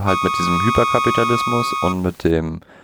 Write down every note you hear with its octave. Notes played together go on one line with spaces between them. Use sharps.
C#6 D#6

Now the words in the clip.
halt mit diesem Hyperkapitalismus und mit dem